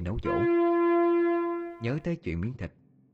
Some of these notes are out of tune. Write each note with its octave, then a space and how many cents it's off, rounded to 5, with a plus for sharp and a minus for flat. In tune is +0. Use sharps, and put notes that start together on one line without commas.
F4 -35